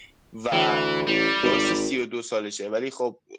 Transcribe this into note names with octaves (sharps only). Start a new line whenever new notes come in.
D2 E3
A1 G3
G#1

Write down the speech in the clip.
و درسته 32 سالشه ولی خب